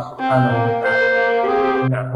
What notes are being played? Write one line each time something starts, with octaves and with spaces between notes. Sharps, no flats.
C4 C5
A#3
A#3 C5
A#3
G4
C4 G#4
G4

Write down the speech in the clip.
سبحانه وتعالى. نعم